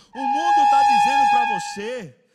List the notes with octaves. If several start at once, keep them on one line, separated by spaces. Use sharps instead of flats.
G#5 A5